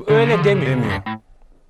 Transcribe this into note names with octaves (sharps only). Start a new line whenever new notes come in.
D3
C#3
D3
F3
D3
C#3
F2
G2
A2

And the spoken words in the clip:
öyle demiyor. Demiyor.